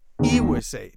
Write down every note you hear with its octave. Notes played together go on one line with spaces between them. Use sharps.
E2 D#3 A#3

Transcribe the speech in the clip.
i USA.